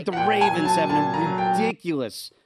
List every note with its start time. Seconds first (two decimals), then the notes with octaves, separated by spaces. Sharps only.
0.13 F#5
0.17 A#2 G5
0.41 G#5
0.53 F#3
0.65 A5
0.89 A#2 A5
1.14 A#5
1.26 F#3
1.38 G5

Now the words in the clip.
Things Like, the that. Ravens having a ridiculous